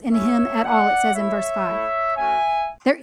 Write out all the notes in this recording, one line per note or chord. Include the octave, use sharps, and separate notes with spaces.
A3 C#4 E4 C#5 E5
B3 E4 D5 F#5
A3 E4 C#5 E5
A3 E4
A3 C#4 F#4 E5 G#5